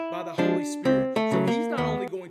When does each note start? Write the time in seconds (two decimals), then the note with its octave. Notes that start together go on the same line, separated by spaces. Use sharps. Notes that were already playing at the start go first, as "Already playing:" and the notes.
Already playing: E4
0.38 F3 G#3 D4
0.85 C#2 C4
1.16 A3
1.31 C#3 F#3
1.48 A#3
1.78 D#2 B3